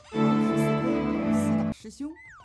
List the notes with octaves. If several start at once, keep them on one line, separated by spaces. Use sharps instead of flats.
D2 D3 E4 A4
D2 D3 E4 A4
D2 D3 B3 E4
G2 E3 A3 D4